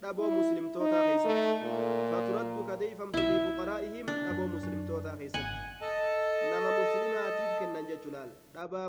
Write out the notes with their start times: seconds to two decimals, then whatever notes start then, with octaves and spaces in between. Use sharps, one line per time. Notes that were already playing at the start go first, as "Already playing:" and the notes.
0.18 E4
0.80 D#4
1.24 A3
1.63 A#2
3.14 B1 E4 E5
4.08 D4
4.30 F#2
4.63 F#2
5.34 G#1 F#5 G#5
5.81 A4 D#5 A5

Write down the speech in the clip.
أبو مسلم توتا خيست فترد كديفمت في فقرائهم أبو مسلم توتا خيست نما مسلماتيف كنن جلال أبا